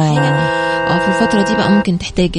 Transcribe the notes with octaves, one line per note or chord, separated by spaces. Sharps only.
E3 C5 A#5